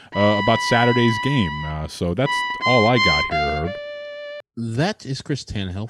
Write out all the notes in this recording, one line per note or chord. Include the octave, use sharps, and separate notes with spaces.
B5
B5
C6
C6
F5
D5